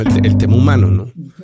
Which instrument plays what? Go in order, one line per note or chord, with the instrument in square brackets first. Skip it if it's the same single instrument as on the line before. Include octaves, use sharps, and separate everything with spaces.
[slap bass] G2 B3 C#4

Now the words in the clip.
El, el tema humano, ¿no?